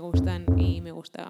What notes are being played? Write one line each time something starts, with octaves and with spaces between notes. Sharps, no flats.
F2
F2
F2